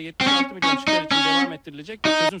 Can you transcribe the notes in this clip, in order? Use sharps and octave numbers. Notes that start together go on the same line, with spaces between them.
C4
C#4
C#4
D#4
C#4
D#4